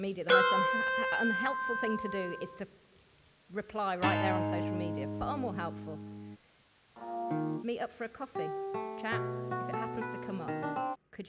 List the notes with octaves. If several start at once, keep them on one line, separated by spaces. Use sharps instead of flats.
B4 C5 E6 F6
G#2 D#4 A5 B5
A#2 G#3 A#3
D#3
G4
A3
B2
F#4
A4
B4
D#3
D4
C4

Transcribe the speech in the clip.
media, the most unha- unhelpful thing to do is to reply right there on social media. Far more helpful. Meet up for a coffee, chat, if it happens to come up. Could